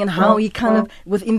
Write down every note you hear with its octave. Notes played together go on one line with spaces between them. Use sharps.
F#3 G#3
G3 A3